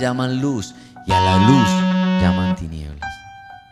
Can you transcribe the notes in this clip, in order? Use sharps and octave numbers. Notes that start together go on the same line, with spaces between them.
F#3 A#5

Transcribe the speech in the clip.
llaman luz y a la luz llaman tinieblas